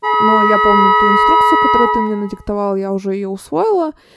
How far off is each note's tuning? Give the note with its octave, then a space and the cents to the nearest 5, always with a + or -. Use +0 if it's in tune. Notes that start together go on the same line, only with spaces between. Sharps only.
G#4 +40 B5 -25